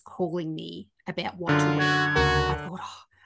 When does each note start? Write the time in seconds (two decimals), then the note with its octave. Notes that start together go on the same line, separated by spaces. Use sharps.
1.47 F#2 D3 F4
1.79 F#4 G#6
2.16 D2 C#3 F#4 A#4